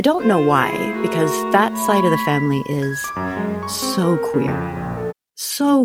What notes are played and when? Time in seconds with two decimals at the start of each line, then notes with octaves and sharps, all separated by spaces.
0.19 F4 C5
0.59 E4 G#4 C7
0.92 A3 F#4 A#4
1.71 C#5 B5
2.08 B6
2.82 G#6
3.04 D6
3.16 F#2
3.37 G#3
3.63 C#6
3.82 C4
4.03 A#4
4.34 C#3
4.47 F2
4.76 A#1
4.97 A4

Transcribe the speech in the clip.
don't know why, because that side of the family is so queer. So